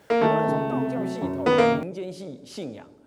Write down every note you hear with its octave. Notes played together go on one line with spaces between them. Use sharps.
A#3
D#3 A3
C#2
C3
F#3
F#2
D#3 B3
A#3